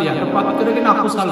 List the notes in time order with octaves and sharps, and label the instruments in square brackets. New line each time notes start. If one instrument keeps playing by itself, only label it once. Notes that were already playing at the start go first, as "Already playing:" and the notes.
[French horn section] C3 F3 G#3 B3 C#4 D#4